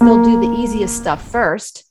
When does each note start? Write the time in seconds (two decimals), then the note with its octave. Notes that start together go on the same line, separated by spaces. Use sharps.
0.01 A#3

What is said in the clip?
They'll do the easiest stuff first.